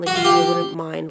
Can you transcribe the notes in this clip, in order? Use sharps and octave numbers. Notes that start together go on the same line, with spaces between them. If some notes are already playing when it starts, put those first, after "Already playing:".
F#4
F4
G4